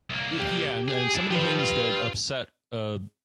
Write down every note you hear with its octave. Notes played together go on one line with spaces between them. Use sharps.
C2 A#3
G4
G#4
D4 E4
F3 G4 B4
F4